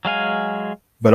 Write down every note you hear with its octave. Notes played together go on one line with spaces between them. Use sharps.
F#3 G#3 F5 G#5